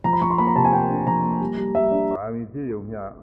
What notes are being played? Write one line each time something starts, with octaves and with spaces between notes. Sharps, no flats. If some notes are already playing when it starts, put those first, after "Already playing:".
F3 A#5
B5
F3 C#6
C6
A#3 B5
A#5
C3 A5
G#5
A#3 G5
D4
F3 A#5
A#3
G3
G3
G3 E5
D4